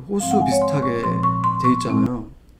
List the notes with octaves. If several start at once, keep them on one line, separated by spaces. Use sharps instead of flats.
G#2 F3 G#3 C4 F5
F#5
G#5
C#5
C6
C#6
A#2 F3 C4 C6
C#6
C6
C#6
A#2 G#3 C4